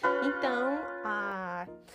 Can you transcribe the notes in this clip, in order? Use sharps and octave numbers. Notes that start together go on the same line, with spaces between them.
C#4 F4 B4